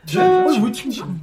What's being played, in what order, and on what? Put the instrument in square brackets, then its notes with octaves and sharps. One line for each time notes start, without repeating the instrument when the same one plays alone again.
[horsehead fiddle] F#4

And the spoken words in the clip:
아니 왜 팀장?